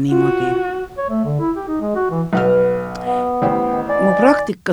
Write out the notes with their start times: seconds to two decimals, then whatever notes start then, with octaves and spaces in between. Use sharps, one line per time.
0.12 F4 F#4
0.98 C#5
1.10 A3
1.25 D3
1.40 E4
1.56 G4
1.68 D#4
1.81 G#3
1.95 F#4
2.11 E3
2.33 B1 B4 F#5 F6
3.06 B3
3.42 A1 G4 C5
3.73 D#3
3.89 D5 G#5